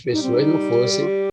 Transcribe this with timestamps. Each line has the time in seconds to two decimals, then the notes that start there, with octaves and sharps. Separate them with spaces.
0.12 G3 D#4
0.23 C4
0.34 D#4
0.84 A#4
0.92 G4
1.00 F4
1.07 G4